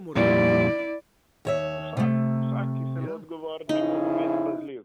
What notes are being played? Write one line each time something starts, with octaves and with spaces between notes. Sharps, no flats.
F2 A#2 G3 E4 D5
D#2 C#5 E5
C3 A3
F2 C#3 D#4 E4